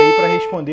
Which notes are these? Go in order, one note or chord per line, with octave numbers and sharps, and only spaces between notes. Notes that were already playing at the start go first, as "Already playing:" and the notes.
Already playing: A4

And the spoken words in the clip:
aí para responder